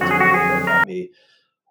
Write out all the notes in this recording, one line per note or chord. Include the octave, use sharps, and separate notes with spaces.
F2 D3 F#3 F#4
G#4
F#4
G#4
A#4